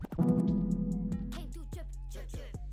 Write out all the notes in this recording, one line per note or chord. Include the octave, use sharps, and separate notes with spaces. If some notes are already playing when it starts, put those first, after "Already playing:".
C3 E3 F3 G3 G#3 B3